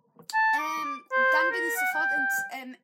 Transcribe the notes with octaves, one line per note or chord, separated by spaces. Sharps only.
A5
D6
C5
A#4
F#5
G5